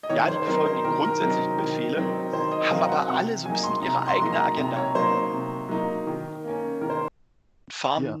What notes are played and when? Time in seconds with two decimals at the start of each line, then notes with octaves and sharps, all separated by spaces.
0.03 D#5
0.10 D#3 C#5
0.28 C5
0.42 C5
0.47 F#3 C4 D#4 A#4
0.66 C5
0.85 D#3 A#4
1.04 A#4
1.21 F#3 C4 D#4
1.58 D#3
1.96 F#3 C4 D#4
2.33 D#3 C5
2.52 D#5
2.70 F#3 C4 D#4 F5
2.89 F#5
3.08 C3 F#5
3.45 F#3 A#3 D#4 G#5
3.64 C6
3.83 C3 A#5
4.08 C6
4.20 F#3 A#3 D#4 C6
4.33 A#5
4.57 C3 A#5
4.76 C#5
4.95 F#3 A#3 D#4 C5
5.32 C3
5.69 F#3 A#3 D#4
6.07 D#3
6.44 A#3 C#4
6.81 D#3 A#4
6.90 C5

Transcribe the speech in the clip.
Ja, die befolgen die grundsätzlichen Befehle, haben aber alle so ein bisschen ihre eigene Agenda. Fahren, ja.